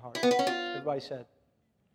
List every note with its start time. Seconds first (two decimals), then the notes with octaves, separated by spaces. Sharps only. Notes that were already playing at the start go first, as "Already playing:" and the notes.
0.15 E4
0.23 B3
0.31 B4
0.39 C#4
0.47 F4